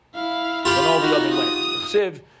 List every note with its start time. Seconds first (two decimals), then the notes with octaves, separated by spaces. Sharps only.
0.15 E4 F5
0.65 F4 G4 F5 B5
1.00 D#4 F#4
1.33 D#6